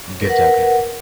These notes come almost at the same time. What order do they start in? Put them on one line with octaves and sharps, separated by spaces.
A#4 B4 F#5